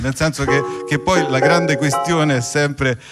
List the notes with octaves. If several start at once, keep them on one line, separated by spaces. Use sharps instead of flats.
D4 F#4 A#4 C6 C#6
C#4 F4 F#4 A4 C5
G4 A4 C5 C#5 F#5 G#5
F5 G#5 C6 E6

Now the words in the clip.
nel senso che, che poi la grande questione è sempre